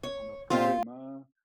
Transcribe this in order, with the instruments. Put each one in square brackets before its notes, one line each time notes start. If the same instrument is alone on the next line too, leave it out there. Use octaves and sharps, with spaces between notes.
[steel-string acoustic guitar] C#5
[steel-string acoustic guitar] A#2 C4 G4 [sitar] F4